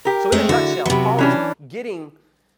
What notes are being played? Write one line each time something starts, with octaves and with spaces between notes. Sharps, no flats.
G4 A#4
G#3 A3 C4
D3 E4 F#4
C3 F#3 B3
E3 C#4 D4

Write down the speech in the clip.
So, in a nutshell, Paul is getting